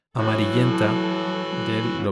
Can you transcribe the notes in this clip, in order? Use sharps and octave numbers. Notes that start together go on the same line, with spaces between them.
A2 E3 F#3 F#4 A4